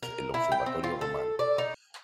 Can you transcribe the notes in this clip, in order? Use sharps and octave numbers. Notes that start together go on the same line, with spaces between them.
A#4
E4
G5
C4
F4
A4
D5
D#4